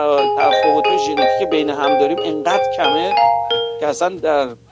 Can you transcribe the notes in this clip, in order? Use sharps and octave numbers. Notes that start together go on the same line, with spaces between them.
G#4 G#5
G5
C5 D#5
G#5
G#4 G#5
C5 D#5 G5
G#4
C5 G5
G#4
C5 G5
A#4 G#5
G#5
F5 A#5
A#4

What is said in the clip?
تفاوت های ژنتیکی بین هم داریم انقدر کمه که اصلا در